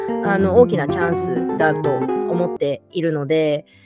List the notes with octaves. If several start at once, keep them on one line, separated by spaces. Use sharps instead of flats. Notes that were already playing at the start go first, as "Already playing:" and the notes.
Already playing: G4 A4
A#3
F3
F#2
F3
D3
F#2 F4 G4
F#2 G4
F#4
F3
C4 F#4
G#3 A4
G#4 A#4
D#3
C3 G4 A4
C4 A4
F#4 G#4
G#3
A#3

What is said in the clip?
あの大きなチャンスだと思っているので、